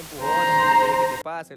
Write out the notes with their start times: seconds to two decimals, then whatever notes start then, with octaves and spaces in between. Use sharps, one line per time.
0.22 C5 A#5